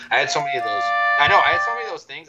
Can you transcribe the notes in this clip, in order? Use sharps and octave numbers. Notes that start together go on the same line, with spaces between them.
F5
D5
G5